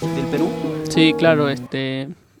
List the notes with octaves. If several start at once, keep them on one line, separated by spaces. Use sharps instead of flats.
E3
A#3 C#4
D#3
A#3 C#4
B2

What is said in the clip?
del Perú. Sí, claro, este